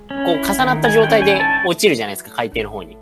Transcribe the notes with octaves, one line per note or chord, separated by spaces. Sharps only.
C#4
E4
D#3
G#3 G#5
G5
C#4
G#5
E4
A5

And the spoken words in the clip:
こう、重なった状態で落ちるじゃないですか、海底の方に。